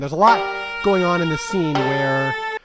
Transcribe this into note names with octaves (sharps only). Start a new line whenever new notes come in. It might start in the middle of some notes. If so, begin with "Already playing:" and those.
G3 A#4
G3 A4